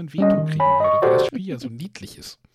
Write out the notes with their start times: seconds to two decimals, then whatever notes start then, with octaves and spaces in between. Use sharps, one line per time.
0.18 G3 C#4 D#5
0.37 D#3
0.60 C#5 G#5 B5
0.80 D#5 C#6
1.02 F#4 G4 A4 C5 D5